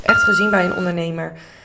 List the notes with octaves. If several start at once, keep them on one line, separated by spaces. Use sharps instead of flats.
F6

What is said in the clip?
echt gezien bij een ondernemer.